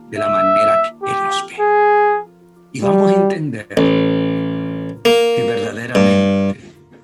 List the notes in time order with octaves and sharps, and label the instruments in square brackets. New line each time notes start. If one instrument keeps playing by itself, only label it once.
[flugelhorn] E5
G4
G#4
[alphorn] G3
[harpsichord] A1
A#3
G2